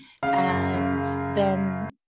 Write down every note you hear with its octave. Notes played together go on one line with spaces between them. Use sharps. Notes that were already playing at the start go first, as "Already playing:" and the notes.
C#3 F5
F#2
C#3